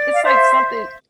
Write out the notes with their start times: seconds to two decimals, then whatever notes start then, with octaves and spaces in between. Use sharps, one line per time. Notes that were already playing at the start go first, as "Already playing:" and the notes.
Already playing: D5
0.13 F5
0.24 C5 E5